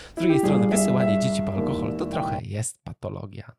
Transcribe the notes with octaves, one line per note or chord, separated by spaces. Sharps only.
E4
G4
G1 G2 G3 G#4
E5
E5
E1 D#2 D#3 A#3
G5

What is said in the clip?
z drugiej strony wysyłanie dzieci po alkohol to trochę jest patologia.